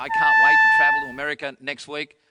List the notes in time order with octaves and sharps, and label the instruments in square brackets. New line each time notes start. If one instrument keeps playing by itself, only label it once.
[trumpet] A5